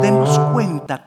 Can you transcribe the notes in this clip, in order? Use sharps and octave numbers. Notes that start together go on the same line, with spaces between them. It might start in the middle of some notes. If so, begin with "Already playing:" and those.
Already playing: C3
D3